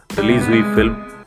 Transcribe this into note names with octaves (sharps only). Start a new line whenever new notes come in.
G3
C3
B3
G#3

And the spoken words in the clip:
रिलीज़ हुई फ़िल्म,